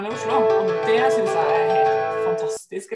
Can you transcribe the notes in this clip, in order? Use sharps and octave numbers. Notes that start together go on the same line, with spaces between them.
A2 E3 A3
E5
G4
A2 E3 A3 A4
G4
E4
E4
A2 E3 A3 G4
D5
A5
G5
G5
A2 E3 A3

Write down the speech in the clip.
eller Oslo. Og det syns jeg er helt fantastisk,